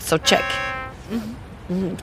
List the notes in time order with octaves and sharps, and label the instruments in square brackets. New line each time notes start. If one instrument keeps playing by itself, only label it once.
[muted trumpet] C4 [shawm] C#5